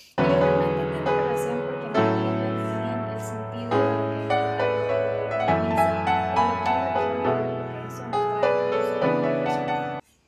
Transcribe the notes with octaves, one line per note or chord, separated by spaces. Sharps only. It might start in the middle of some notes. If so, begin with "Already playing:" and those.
E2 D3 F#3 C#4 E4 B4
C#5
G#4 B4
G#4 B4
A2 F#3 A3 C#4 E4 A4
A2 G#3 C#4 G#4
D5 F#5
B4 D5
C#5 E5
E5
F#5
F#2 E3 A3 E4 E5 G#5
A5
E5 G#5
F#5 A5
G#5 B5
F#5 A5
G#4 B4
B2 G#3 B3 E4 A4
G#4
B4 D5
A4 C#5
C#3 E3 B3 D4 B4 D5
C#5 E5
F#5 A5
F#5 A5